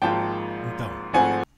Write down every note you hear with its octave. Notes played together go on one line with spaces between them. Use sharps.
G#1 G#2 F3 A#3 G5 A5
G#1 G#2 F3 A3 C4 F#5 G#5